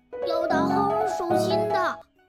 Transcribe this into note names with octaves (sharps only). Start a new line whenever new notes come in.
B4
C#5
D#5
E5
F#2 C#3 G#3 D#5 F#5
F#5 A5
E5 G#5
F#5
E5 G#5
A2 F#3 D#5 F#5
E5 G#5
E5 G#5